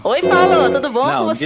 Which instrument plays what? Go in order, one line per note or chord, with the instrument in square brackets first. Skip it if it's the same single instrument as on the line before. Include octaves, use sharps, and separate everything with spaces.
[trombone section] F#2 E3 F3 [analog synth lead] F#4 [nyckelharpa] C5